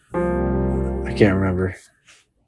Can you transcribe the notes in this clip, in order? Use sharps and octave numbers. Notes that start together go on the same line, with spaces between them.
C2 C3 F3 G3 A#3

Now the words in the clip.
I can't remember.